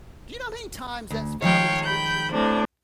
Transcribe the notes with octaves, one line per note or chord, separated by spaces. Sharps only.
D2
D#3 F3 G#3 C#5 F5 G5
G5 B5 G6
A2 C3 D4